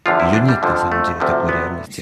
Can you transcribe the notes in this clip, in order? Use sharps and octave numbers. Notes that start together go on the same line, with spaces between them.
E2 D3 F3 F4
E4
D4
G3
F2 D3 F3
A3
D2 C3 F3
B3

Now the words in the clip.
Ее нет на самом деле такой реальности.